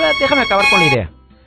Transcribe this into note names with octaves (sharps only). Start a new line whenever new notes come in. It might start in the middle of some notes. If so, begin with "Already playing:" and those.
Already playing: C#6
G#5 C#6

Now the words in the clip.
déjame acabar con la idea.